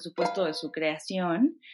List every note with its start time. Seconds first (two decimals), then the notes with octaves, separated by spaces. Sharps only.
0.18 B4
0.21 F5
0.25 B5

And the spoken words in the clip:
supuesto, de su creación